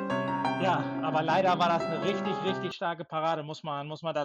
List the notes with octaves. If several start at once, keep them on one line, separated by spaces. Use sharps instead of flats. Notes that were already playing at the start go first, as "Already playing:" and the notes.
Already playing: G3 C#4 C5
C3 C#5
C#4 A#5
C3 G5
C3
C#4
C#4
C#3
C#2
G3
C#2
G3 E5
C#2
C#5
G3
G#4
G3
C3 G4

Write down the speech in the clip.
Ja, aber leider war das eine richtig, richtig starke Parade, muss man, muss man da